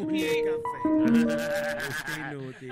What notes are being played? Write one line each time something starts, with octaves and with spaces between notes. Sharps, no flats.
D#4
A#4
B5
D#4
A#3
D5